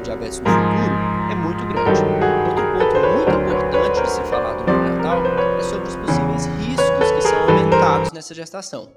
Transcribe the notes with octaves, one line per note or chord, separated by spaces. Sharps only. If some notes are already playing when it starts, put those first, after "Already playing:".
Already playing: C2 F#3
G#2 F3 G#4 A#4
A#4
G2 D#3 F#3 G4 A4
F#4 G#4
G#4 A#4
A4 B4
C5
B4 C#5
D2 D3 F#3 A#4 C5
B4 C#5
B4 C#5
A#4 C5
C5 D5
C2 C3 F3 C5 D5
A#4
B4
C5
B4 C#5
E2 C#3 E3
B4 C#5
A4 B4
G#4 A#4
G2 E3 A4 B4
A#4 C5